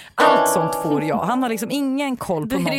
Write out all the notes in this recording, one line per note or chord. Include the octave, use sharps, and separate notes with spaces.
D#3 E3 C#4 D4